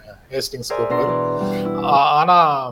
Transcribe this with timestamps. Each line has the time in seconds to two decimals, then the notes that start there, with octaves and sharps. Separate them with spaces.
0.70 G#4 A#4 C5 D5 E5 G#5
0.90 B2 D4 A#5 C6
1.09 E3
1.40 B2 G3
1.65 E4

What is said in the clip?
Hastings Cooper. ஆனா